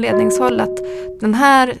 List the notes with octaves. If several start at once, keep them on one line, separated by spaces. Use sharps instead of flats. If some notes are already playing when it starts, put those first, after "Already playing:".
F#4 D#5